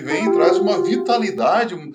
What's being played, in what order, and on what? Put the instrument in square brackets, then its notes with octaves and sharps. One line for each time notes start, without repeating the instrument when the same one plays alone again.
[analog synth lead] D#4 [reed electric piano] A4
[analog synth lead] E4
[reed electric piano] G4
[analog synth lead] F4
[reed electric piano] F#4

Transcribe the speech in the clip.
vem e traz uma vitalidade